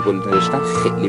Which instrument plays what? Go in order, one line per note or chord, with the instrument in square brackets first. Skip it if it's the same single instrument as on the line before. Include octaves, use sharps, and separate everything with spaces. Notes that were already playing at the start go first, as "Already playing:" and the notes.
Already playing: [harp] A#2 [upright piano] D6
[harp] F3 A#3 E4 A4 [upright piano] E6
[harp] A#2 [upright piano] D6